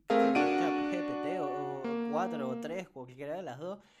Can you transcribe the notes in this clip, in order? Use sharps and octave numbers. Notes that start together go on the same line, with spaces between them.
A3 C4 G#4 A#4 F5
D4 F#4 D5 F#5 D7 D#7
A#3